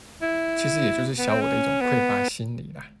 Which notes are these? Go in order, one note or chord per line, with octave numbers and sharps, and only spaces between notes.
E4
B3
C4
C#4
B3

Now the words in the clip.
其实也就是小我的一种匮乏心理啦。